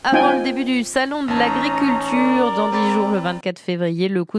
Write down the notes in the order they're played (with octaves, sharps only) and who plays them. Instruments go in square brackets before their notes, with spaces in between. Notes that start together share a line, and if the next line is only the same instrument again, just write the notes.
[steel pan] C4 D#4 F4 G5 G#5
[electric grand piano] A1 A5 [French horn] C#4 [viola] D#4 A#5
[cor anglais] A#4 [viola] D5
[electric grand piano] C4 B5 A6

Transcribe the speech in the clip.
Avant le début du salon de l'agriculture, dans 10 jours, le 24 février, le coup